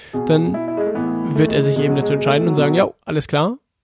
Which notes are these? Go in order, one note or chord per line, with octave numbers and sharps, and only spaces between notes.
B2 G#4
E4
E4
G#3
A3
A2 E3 B3
A3
G#3
G#3
B2 G#3
F#3
G#3
G#3
A3
A3
F#3
B2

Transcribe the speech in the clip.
dann wird er sich eben dazu entscheiden und sagen, ja, alles klar,